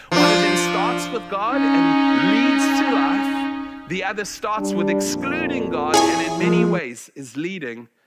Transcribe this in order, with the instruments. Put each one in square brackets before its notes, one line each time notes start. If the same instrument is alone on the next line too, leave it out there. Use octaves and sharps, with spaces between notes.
[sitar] F3 D4
[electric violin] C#4 D#4
[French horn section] G3 D4
F2 A#2
[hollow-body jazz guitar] E4 [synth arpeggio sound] G#4 C#5 G#5
[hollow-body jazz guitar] F3 G#3 [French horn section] A#3